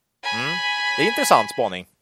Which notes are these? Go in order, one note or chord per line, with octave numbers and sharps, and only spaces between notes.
G#5 B5